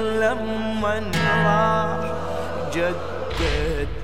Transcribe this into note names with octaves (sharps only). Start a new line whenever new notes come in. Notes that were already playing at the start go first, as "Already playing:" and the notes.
E3 A#3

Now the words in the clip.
لما راح جدد